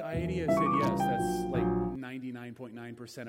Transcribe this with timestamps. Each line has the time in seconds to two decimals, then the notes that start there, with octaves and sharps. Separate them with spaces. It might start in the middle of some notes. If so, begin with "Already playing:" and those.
Already playing: E5
0.12 E1 E2 B2
0.48 C#2 C#3 E3 G3 E5
0.57 C#6
0.66 D6
0.73 C#6
0.82 C#2 C#3 E3 G3 A#5
1.00 G5
1.18 A#1 A#2 F#3
1.54 A#1 A#2 F#3